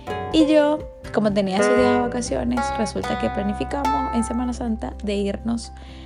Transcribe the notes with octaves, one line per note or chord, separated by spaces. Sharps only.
F#2 G#4
C5
G#3 B3
C#4
B3
A4